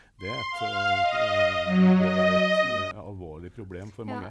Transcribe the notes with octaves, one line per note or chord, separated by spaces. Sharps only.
C6
F5
D#5
F#3
D#5